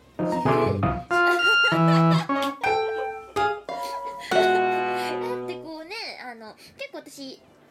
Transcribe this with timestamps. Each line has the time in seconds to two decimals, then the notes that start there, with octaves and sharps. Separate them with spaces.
0.19 F3 D#4
0.32 A#5
0.45 B2 G#4 A4 E5 C6 D6
0.66 G2
0.83 C2 B2 F3 E4 F5 D#6
1.11 F4
1.39 F6
1.72 E3
2.29 C#4
2.64 A4 G5 D7
3.36 G#4 F5 D#6
3.69 A#4 C#5 F5 B5
4.31 B2 G#3 F4 F#4 E5 F#5